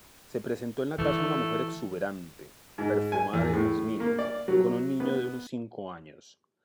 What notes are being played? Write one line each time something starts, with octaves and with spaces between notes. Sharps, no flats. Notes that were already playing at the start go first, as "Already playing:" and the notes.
E3 A3
G#2
G#5
E2
A2
A#3
D5
F#3
B3